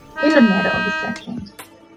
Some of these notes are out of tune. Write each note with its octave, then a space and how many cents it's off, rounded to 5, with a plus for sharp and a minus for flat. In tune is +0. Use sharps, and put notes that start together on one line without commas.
D#4 +25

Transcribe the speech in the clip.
in a matter of a second.